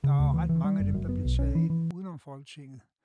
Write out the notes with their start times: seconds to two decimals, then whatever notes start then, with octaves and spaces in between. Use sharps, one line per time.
0.04 C#3
0.19 D2
0.34 E3
0.49 E3
0.64 G3
0.80 F#1
0.94 F#2
1.09 B3
1.25 B1
1.39 C#4
1.55 E3
1.70 E3